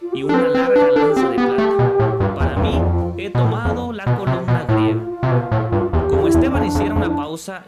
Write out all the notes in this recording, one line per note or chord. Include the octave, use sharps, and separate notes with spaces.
F4
G4
A4
D4
C4 B4
C4
B4
D4
D4 A4
G4
C4
F4
B3 G4
A3
B2
A2
G2 F4
E2
G2
F2
E2
F2
B2
A2
F2
B2
C3
B2
A2 E4
E4
F4
F4
C3
B2 F4
A2
G2
E2 G4
F2
E4
E2
C4
F2 D4
F2
F2
E4
D4